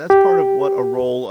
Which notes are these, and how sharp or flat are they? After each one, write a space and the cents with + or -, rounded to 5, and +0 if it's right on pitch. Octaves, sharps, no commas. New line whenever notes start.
G4 -5